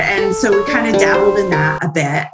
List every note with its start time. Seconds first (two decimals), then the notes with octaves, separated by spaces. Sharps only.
0.18 A4
0.52 C#5
0.67 D4
0.94 G3
1.14 C5
1.52 A#4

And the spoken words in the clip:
And so we kind of dabbled in that a bit.